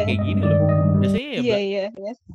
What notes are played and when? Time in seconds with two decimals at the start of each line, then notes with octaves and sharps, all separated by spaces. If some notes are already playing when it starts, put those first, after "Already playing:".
Already playing: G2 E5
0.09 G#3
0.19 D#5
0.27 G2
0.43 D#3 D5
0.60 D#3
0.69 D#5
0.77 G2
0.94 G3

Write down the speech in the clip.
iya. kayak gini loh biasanya ya Iya bela- iya iya.